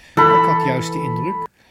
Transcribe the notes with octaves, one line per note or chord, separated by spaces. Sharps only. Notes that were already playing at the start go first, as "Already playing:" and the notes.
E3 A4 B5